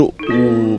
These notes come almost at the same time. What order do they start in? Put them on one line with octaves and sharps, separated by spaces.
D#4 A4 F4 B3 B4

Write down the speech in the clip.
o,